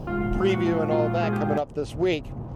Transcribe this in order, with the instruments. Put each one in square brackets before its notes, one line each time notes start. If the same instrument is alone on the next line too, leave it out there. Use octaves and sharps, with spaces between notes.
[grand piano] G#2 [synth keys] F4
[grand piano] A#1
[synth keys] F#4
[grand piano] F3
[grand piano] A#1 [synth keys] F4
[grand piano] G#2 [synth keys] G#4
[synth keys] G4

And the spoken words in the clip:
preview and all that coming up this week